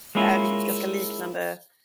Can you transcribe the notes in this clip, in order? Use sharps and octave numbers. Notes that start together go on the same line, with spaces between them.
G#3 A#3 C#4 E4 F4